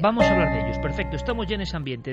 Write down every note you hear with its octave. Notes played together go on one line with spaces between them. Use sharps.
B1 C#4 C#5 D#5 A5 A6 C7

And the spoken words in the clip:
Vamos a hablar de ellos. Perfecto, estamos ya en ese ambiente.